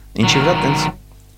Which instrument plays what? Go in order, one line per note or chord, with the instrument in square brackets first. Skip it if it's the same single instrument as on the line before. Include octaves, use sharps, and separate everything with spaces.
[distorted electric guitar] D#3 F#3